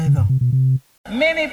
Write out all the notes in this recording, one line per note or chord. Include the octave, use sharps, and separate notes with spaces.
C#3
G2
C3
B2
C3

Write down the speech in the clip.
εδώ. Many